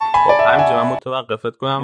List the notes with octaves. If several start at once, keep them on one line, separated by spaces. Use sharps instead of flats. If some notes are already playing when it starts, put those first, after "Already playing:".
Already playing: A5 C#6
G#5 B5
D5
E5
F#5
E5 G#5